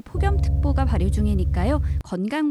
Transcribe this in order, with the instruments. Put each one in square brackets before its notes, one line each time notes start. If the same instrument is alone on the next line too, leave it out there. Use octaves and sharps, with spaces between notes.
[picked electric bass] F1 C#2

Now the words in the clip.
폭염특보가 발효 중이니까요. 건강